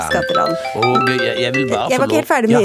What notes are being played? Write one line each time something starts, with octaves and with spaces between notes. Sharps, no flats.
C5 A6
G6
C5
E6
E5
G5
G5 D#6
E6
G4
G6
C5 G6
C5
G4 B6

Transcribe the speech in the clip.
Lavskatteland. Og jeg, jeg vil bare Jeg var ikke helt ferdig med Ja.